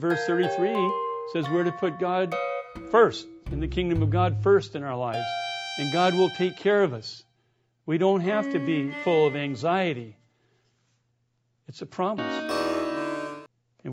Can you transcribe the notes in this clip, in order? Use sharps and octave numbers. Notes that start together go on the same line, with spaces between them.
A#4 F5 A5 G6 G#6
G4 C#5 G5
C6
A#4
F5 C#6 A6
B4 C#5 F5 D#6 C#7
E4
C2 F4
G#2 E3
F5 G5
C#4
D4
A#3 C#4 D#4 F#4
E2 D4 E4 F#4
D3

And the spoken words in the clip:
verse 33 says we're to put God first and the kingdom of God first in our lives. And God will take care of us. We don't have to be full of anxiety. It's a promise. And